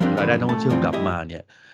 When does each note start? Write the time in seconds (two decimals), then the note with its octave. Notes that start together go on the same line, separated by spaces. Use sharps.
0.01 F3 G3 A#3 C4 D4
0.17 E2 A#2 D3 B5
0.34 F#2
0.49 A3 A5
0.70 D2 G2 E3 F3 C4
0.93 E4 G4 D#5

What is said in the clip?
รายได้นักท่องเที่ยวกลับมาเนี่ย